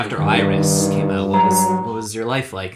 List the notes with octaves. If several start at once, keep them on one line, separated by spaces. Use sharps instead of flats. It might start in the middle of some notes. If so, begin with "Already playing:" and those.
G2 D#3
F#3 A#5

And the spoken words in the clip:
after Iris came out, what was what was your life like?